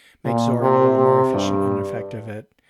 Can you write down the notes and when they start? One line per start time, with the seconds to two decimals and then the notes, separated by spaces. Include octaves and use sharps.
0.25 A#2
0.61 C3
0.97 C3
1.34 G2